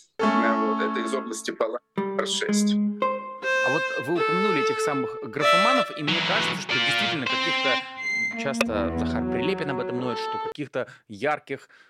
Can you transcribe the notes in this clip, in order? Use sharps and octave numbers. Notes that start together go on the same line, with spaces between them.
A3 C#4 A4
G3
G#3
C5
C5
A4
D5 E5
E3 F#3
F4 D5
C4 C5
C7
A#3
E2
F#3
A4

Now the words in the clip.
Вот, это из области палаты 6. А вот вы упомянули этих самых графоманов, и мне кажется, что действительно каких-то, часто Захар Прилепин об этом ноет, что каких-то ярких